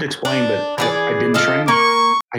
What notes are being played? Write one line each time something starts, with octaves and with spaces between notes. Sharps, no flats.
D4
E3 G#4 D5
F4 A4 D#5
A#3 C#6